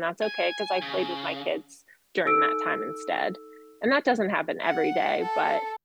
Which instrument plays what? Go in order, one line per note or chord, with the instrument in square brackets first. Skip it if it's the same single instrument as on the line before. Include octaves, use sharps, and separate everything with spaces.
[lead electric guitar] G#5
C#3
[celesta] D#4 A4 E6 D7
[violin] F#5
A4